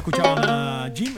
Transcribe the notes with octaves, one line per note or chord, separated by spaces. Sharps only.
C4 C5
C#3 C#4
A#3
G#3
A#3